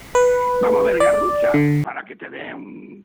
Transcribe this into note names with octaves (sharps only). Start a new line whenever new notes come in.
B4
D5
D3